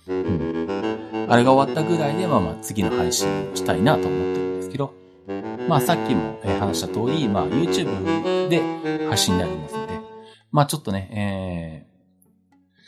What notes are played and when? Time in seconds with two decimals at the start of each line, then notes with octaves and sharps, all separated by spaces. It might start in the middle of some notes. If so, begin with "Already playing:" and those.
0.08 F#2
0.23 E2
0.38 E2
0.52 E2
0.67 G2
0.82 A2
1.12 A2
1.27 G2
1.42 G2
1.56 A2
1.66 B2
1.75 A2
2.81 A2
2.89 B2
3.19 G2
3.50 F#2
5.28 G2
5.42 A2
5.57 B2
5.72 B2
5.86 A2
6.46 G2
6.60 F#2
6.66 E2
6.86 F#2
7.05 G2
7.20 A2
7.35 F#2
7.50 E2
7.64 F#2
7.84 G2
8.04 E3
8.24 F#3
8.54 E3
8.84 D#3
8.98 D#3
9.12 G3
9.28 A3
9.43 F#3
9.72 A3
9.87 A3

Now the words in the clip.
うん。あれが終わったぐらいで、まあまあ次の配信をしたいなと思ってるんですけど、まあさっきも話した通り、まあ YouTube で 発信になりますんで、まあちょっとね、えー、